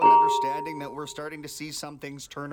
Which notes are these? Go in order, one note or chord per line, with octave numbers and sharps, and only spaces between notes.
G4 G#4 A#5